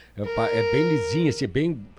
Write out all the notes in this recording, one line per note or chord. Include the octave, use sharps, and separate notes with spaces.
A#4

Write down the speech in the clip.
é, é bem lisinha, assim, é bem